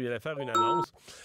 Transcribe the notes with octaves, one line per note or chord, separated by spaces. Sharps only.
C#5 A5
F4 A#5 E6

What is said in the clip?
il allait faire une annonce.